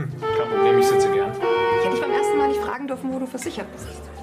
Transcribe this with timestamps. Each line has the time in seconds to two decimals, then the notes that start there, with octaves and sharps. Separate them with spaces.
0.22 A4
0.54 G4
1.41 F#4 A#4
2.08 G#4